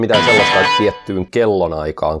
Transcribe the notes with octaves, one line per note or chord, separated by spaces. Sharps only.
E2 B4
A4
D3 B4
B4